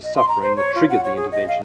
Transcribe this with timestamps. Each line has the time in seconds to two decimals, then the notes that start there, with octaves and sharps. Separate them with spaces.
0.03 D#5
0.16 C6
0.28 A#5
0.42 C5
0.56 C#5
0.75 F4
0.90 F#5
1.04 C#5
1.16 G#4
1.32 D#5
1.48 F5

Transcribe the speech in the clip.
suffering that triggered the intervention